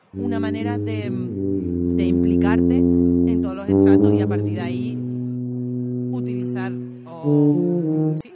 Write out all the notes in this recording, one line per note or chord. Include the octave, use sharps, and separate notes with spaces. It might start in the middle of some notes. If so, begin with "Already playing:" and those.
G2
G#2
B2
G2
F2
G2
G#2
G#2
B2
D3
F3
D#3